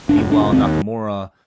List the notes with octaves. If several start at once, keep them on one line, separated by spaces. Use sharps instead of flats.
F1 D4
F1 D4
D#2 C4